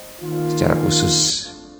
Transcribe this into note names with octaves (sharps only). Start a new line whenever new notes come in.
D#3 A#3 F4